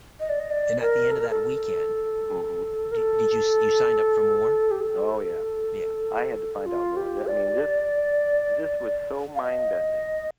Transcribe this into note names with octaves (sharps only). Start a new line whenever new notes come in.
D#5
D5
D#5
D5
A#4
A4
A#4
A4
A#4
A4
G4
A4
F4
G4
D5
F5
D#5